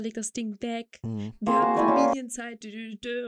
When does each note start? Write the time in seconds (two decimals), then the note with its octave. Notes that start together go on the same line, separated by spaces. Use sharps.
1.46 A#3 C4 G#4 C5
1.62 F#4
1.76 E4 D5 G5 G#5
1.88 A#3 C#4 C#5 F5